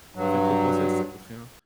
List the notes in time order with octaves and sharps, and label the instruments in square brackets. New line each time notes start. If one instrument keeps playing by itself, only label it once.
[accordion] G2 F#3